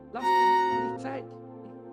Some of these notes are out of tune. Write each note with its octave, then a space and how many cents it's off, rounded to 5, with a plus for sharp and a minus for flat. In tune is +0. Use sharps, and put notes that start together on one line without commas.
F#4 +0 A#5 +0